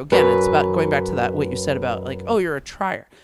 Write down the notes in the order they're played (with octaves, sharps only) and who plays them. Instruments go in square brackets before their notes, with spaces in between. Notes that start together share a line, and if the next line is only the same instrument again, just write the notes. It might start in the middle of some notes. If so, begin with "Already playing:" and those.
[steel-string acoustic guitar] F#2 B4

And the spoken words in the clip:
Again, it's about going back to that, what you said about like, oh, you're a trier.